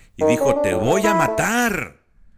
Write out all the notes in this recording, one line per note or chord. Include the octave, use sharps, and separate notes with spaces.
D#3
C#4
D4
A2
A3
E4
A3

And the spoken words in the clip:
y dijo, te voy a matar.